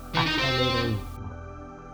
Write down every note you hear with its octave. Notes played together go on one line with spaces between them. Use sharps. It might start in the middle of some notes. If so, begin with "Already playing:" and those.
E3
D#4
C4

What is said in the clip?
hasta el heroísmo.